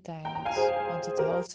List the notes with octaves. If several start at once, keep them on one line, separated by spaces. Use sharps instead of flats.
G5 A#5
G5 A#5
F5 G#5
G#4 C5
G4 A#4